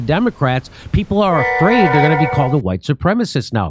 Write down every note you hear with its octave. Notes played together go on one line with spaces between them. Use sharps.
A#4 B4 D5 F#5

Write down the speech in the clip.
Democrats, people are afraid they're going to be called a white supremacist now.